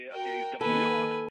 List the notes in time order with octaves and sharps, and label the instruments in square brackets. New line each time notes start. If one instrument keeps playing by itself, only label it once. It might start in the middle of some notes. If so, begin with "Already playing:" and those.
[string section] F#4 A#4 G5
[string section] D#3 A#3 [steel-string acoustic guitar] A4 [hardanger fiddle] B4 G#5